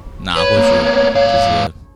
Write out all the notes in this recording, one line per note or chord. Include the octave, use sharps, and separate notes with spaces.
B4 C#5
A#3 B3
G#2 F5